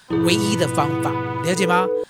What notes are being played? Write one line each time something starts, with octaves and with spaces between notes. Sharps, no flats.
G#2 B2 F3 B3 E4 G#4
D#4 A4 B4